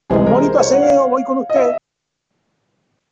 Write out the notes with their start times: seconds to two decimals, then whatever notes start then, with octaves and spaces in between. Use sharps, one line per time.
0.10 C2 C3 E3 G#3 G#4
0.26 A#4
0.42 C5
0.58 C#5
0.73 F#5
0.82 F5
1.50 D#5
1.56 E5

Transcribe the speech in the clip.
Monito Acevedo, voy con usted.